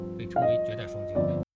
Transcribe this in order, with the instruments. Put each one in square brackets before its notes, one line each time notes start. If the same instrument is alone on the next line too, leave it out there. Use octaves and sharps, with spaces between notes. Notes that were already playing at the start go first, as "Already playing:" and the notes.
Already playing: [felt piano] G2 F3 C4
[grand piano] F5
D#5
[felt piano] G1 F2 D3 F3 C4 [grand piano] D5